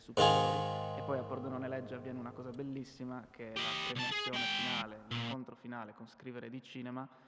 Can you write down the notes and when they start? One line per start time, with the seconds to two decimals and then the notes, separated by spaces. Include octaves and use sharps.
0.17 G#2 D#3 F4 G#4
3.57 G4 D#5
3.95 C2 A5
4.11 G#4
4.33 G#3 G5
5.11 A#2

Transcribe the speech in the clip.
superiori, e poi a Pordenone Legge avviene una cosa bellissima, che è la premiazione finale, l'incontro finale con Scrivere di Cinema,